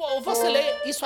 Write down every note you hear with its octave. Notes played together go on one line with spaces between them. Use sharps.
C5
A#3 A4
C5
D5
D5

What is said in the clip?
você lê isso